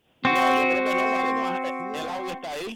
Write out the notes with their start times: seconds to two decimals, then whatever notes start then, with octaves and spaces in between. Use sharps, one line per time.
0.25 C4 F#4